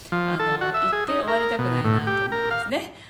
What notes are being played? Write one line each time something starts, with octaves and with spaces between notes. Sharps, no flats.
F3
A4
F#4
E5
G#4
D#4
A#4
B2
A2
G4
A#4
F5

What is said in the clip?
あの言って終わりたくないなと思いますね。